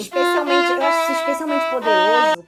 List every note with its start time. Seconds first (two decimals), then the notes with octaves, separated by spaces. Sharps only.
0.13 F4
0.47 F4
0.81 E4
1.48 E4
1.83 D#4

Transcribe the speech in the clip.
especialmente, eu acho isso especialmente poderoso,